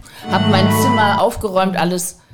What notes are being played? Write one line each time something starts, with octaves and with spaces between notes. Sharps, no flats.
G#2 D#3 F#3 A3 F#5
B5